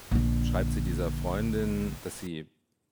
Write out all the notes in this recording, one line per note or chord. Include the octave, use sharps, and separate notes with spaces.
A#1 D3